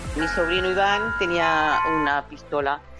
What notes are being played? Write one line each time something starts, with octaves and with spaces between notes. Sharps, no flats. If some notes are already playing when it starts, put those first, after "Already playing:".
G#5 F6 F#6 G#6 A#6
B5 F6
A5 C6 B6 D#7 F#7
A5 C6 A6 C#7